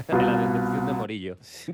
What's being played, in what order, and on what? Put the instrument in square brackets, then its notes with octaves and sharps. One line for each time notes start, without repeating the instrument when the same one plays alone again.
[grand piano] C2 B2 B3 F4